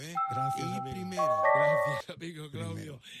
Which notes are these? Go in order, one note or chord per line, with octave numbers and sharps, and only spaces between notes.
G5 E6
D#5 G5 C#6
C#5 D5 A5 D6 A#6 B6